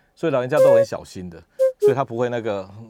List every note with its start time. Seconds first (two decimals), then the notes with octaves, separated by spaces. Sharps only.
0.57 C5
0.68 C#5
1.60 C5
1.82 G#4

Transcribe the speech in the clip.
所以老人家都很小心的，所以他不会那个